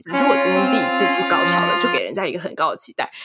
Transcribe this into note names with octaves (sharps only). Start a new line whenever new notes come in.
C#4 F4
C4
C#4
F3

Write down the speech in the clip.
假设我今天第一次就高潮了，就给人家一个很高的期待，